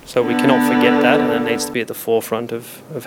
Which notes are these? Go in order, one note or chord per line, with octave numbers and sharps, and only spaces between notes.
D3 B3